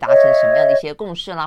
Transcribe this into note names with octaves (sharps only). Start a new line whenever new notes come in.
C#5 D#5 E5